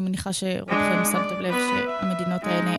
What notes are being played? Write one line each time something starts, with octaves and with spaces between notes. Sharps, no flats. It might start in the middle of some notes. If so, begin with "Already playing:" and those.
G#3 D4
D5
B3 B4
E5
G#3 D#4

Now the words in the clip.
מניחה שרובכם שמתם לב שהמדינות האלה